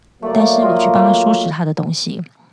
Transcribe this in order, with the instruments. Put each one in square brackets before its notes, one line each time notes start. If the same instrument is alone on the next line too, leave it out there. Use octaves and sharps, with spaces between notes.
[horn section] F#3 A#3 [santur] A3 D5
[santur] F4 D#5